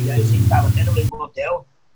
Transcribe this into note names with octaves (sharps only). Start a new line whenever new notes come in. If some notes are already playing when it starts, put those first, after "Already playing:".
Already playing: B2
A2
F#2
E2